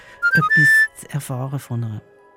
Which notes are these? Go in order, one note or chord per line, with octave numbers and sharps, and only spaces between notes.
F6
G6
D#6
A6